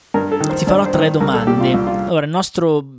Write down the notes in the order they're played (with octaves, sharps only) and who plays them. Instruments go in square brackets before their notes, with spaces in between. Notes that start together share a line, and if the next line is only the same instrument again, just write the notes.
[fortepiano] G2 A#4
A4
D#3
C5
G2 D5
C5
D#3
C2 A#4
A4
A#2 G4
F4
C2
F4